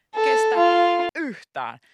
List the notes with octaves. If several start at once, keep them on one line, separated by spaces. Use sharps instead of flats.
A4
F4